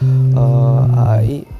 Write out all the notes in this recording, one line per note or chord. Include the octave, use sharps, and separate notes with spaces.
C3
B2
A2